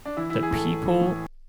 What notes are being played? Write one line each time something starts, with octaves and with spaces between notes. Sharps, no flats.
D4
E3 E4
E4
E3
G#4
A2 A4
E3
E3
A2